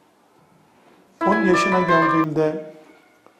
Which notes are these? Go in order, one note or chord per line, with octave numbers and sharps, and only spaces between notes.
E4
G#5
D5
B5
C5
D5